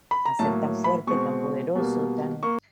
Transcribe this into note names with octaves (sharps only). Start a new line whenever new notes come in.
B5
A#5
A2 F#3 A#3 A5
B5
B2 G#3 C4 C#6
B2 G3 A#3
A#3 C#6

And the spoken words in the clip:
a ser tan fuerte, tan poderoso, tan,